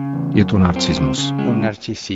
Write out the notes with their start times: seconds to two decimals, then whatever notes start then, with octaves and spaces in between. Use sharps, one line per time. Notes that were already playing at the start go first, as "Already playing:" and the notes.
Already playing: C#3
0.13 E2
0.34 F#2
0.54 F#2
0.76 C4
0.97 C3
1.18 C#3
1.39 G#3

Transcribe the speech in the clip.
Je to narcismus.